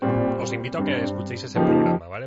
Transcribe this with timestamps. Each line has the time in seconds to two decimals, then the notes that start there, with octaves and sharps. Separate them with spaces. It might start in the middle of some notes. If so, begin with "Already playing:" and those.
0.02 A#2 G3 C4
0.78 G2 G3 C4
1.55 C#3 F3 A#3 D#4 G4